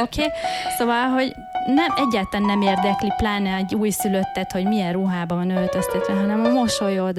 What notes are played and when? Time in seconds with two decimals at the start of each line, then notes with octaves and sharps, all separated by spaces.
0.21 E5
0.44 F#5
0.66 F#5
1.55 F#5
1.77 G5
1.90 D6
1.99 C#6
2.44 B5
2.55 A#5
2.67 G5
2.78 F#5
2.88 G5
3.10 F#5
4.00 F#5
4.23 G5
4.66 F#5
5.56 D5
5.67 C#5
5.78 B4
5.89 A#4
6.01 C#5
6.45 D5
6.68 C#5